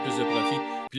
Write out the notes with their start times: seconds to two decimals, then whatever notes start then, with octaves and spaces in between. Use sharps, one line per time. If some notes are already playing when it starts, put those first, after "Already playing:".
Already playing: A#3 D4 G4
0.29 A#5 D6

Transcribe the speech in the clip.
plus de profit. Puis